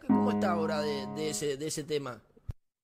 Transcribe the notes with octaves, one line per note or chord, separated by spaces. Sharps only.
G#2